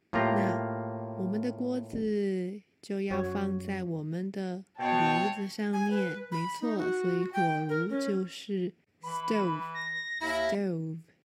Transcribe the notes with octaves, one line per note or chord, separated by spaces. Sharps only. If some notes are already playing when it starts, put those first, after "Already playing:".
A2 A#3 F4 G4 A#5
F#2 F#4 C#5
B2 C4 C#5 G5 A5
G#5
B4
B5
D#4
F#4
G5
A#4
C#4
E3 B5
A#6
D#2 E4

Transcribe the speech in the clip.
那 我们的锅子就要放在我们的炉子上面，没错，所以火炉就是 stove，stove。